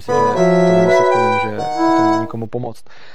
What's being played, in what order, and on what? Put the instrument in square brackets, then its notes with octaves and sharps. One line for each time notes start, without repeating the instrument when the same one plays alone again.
[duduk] D3 [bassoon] B3 [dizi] B5
[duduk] F3 [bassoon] F#3 [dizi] E5
[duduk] B4
[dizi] G5
[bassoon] D#3 [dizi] F#5
[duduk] E4